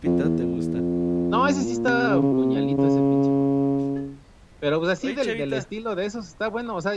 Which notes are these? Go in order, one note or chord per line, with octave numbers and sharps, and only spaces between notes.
F2
E2
F2
E2
F2
F#2
A#2
C3
C#3
C#3
C3
C#3
C#3